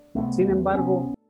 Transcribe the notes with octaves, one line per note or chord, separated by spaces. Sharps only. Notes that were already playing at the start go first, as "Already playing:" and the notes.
C#2 C3 A3 B3
E2 C#3
C#2 C3 B3 C#4